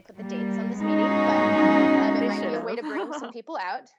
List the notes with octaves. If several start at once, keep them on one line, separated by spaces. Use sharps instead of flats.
G3 A#3
G#3 B3 C#4 D#4 F#4 G#4